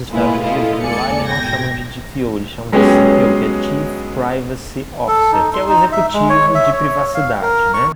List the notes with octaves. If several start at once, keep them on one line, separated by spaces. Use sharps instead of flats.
B2 G#3 A#3 E4 F4 B4
E4 F4 A4 D#5 F5
D#2 G#3 A4 D5 G#5 C#7
G#1 B2 G5 G#6 A#6
F#3 G#3 B3 C#4 G4 G#4
A4
D#4
C6
D#4
E5
G#3
C#5
E5
C#5
F5
A#4
C#6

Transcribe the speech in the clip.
Estados Unidos, lá eles não chamam de DPO, eles chamam de CPO, que é Chief Privacy Officer, que é o executivo de privacidade, né?